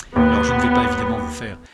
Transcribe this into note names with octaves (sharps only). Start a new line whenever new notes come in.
D#2 B3